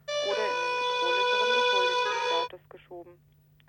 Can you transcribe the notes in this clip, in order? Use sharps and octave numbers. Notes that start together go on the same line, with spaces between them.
D5
B4
G#4
A#4
B4